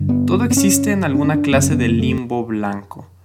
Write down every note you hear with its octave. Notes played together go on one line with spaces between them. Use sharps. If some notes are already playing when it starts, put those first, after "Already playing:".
Already playing: G2 D3
B3
B3
C#4
D4
C#4
D4
F#2 C#3 B3
C#4
B3
A3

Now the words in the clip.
Todo existe en alguna clase de limbo blanco.